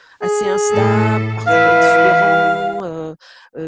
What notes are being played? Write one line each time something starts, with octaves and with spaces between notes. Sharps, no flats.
G#4
A2 A4
E3 E4 B4 F5